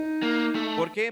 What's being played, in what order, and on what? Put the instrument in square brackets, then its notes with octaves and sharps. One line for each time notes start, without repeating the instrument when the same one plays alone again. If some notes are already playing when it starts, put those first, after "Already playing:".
Already playing: [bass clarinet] D#4
[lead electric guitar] A#3
A3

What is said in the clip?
¿Por qué?